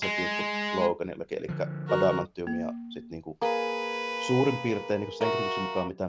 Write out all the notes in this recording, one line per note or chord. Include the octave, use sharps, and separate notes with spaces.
G#3
D3 F3
F#4 A#4
A#3
A#3 G#4 B4
F#4 A#4 E5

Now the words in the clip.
setit kuin Loganillakin, eli adamantium ja sitten niin kuin, suurin piirtein niin kuin sen käsityksen mukaan, mitä